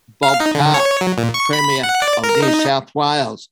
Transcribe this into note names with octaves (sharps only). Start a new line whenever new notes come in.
F5
D#4
D3
C#5
F#3
A#2
C#6
B5
F#5
D5
A#4
D#4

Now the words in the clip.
Bob Carr, Premier of New South Wales,